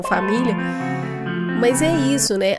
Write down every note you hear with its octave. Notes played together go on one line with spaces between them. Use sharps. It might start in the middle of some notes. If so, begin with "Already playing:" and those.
C5
A3 A4 B4
F3
F4
C4
C#3 F#4
A3
F3
C4
C#3
A3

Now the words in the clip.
família. Mas é isso, né?